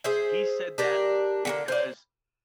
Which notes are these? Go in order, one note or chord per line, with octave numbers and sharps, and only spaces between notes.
G#4 C5 E5
D4 G4 A#4
D3 F#3 A#3
C5 D5